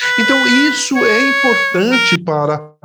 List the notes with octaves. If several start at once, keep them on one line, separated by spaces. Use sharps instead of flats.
B4
C#5
A#4